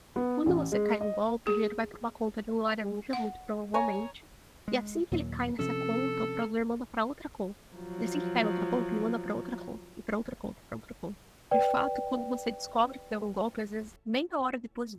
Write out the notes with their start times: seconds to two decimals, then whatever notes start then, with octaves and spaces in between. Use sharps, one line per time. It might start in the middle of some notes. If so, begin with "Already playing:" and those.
0.16 B3
0.46 A1
0.72 G#3
1.01 D#5
1.47 G#4
3.13 F#5
3.74 C#5 G#5 A#5
4.68 G#3
5.11 D#2 A#2 F#3
5.59 C3 F3 C#4 A4
7.76 F3 F#3
11.51 B4 D5 G5